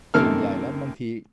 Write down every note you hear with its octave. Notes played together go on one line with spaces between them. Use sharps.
F#2 C3 D#3 A#3 A4 F6